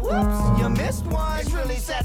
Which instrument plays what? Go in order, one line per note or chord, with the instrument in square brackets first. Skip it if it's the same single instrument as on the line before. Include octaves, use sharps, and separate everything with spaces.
[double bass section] G#3
B1 A#2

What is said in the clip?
whoops, you missed one. It's really sad